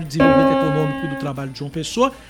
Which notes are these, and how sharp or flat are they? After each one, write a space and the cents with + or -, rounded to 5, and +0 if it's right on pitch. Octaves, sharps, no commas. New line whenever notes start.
C#4 -40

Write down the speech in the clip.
de Desenvolvimento Econômico e do Trabalho de João Pessoa,